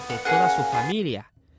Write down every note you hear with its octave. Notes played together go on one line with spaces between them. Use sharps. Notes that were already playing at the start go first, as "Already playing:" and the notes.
Already playing: B3
F#5
A#3 C#4 G#4 F#5
B3 F4 G#4